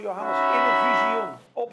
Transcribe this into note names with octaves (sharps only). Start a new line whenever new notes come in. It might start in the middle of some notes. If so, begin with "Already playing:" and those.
C#4 D#4 F#4 E5 B5